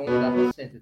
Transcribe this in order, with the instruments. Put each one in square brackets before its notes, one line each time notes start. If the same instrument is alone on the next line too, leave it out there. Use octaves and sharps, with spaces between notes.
[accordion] B2 [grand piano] B3
[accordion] F#3 [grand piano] B3